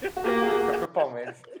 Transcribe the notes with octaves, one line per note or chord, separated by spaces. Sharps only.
F#4
A#3 F4 G4
F#4 G#4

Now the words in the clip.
Ele torceu pro Palmeiras.